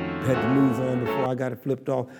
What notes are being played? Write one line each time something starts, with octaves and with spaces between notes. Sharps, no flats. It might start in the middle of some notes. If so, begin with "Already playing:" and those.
Already playing: F2 D#3 A3 C#4 F#4
A#2 A3 C#4 F#4
F#3 A3 C#4 A4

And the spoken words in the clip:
had the news on before I got it flipped off.